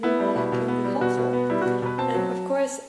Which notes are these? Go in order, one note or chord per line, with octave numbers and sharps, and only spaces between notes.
B3 E4
G3
B2
B2
B3
G3
B2 F#4
B2
B3
G3 E4
B2 F#4
B2 B4
C4 A5
F#3